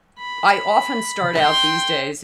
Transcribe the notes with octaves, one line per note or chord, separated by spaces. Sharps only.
B5
G5 C6